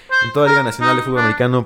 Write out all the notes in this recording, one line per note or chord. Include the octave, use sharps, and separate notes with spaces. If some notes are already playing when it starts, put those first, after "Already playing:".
C5
A#4
D#4
D4